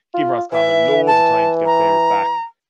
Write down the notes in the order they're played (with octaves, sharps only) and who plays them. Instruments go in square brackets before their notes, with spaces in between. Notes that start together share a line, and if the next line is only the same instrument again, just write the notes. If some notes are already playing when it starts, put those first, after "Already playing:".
[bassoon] F4
[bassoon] E3 [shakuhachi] E5
[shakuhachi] A5
A#5